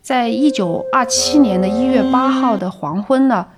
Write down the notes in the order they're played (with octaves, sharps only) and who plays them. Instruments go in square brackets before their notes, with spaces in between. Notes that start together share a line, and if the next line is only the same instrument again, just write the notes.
[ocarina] C5
[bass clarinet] E2
[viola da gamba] C4